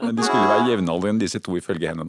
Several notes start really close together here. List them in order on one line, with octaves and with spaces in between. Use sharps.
G#4 F#4 C#4 E4